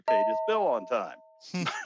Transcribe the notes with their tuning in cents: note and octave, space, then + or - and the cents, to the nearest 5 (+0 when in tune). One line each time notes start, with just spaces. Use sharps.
D#5 +45 A5 +45